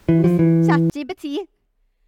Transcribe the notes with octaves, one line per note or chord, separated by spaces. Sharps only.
E3
F3
E3